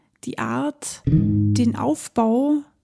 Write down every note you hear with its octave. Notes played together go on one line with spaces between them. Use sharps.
C#3
D#3
G#2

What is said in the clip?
die Art, den Aufbau